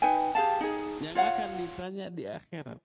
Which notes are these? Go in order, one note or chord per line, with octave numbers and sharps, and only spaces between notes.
D#4 B4 G5 G#5
G4 G#4 F5 A5
D#4 G#4
F4 C#5 F5 F#5